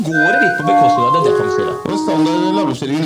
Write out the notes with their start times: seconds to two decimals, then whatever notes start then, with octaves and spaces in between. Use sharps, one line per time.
0.12 B4 F5 F#6 G6
0.63 D4 F5 C#6
0.94 C6
1.20 F#4 G#4
1.86 D#4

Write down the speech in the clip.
går det litt på bekostning av det defensive. Og standard lagoppstilling